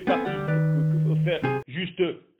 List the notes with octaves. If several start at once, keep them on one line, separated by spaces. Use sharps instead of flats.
B3 C4 A4 F5 G#5
D2 G3 G4 D5 F#5
D#3 B4 D5
B1 C3 G#4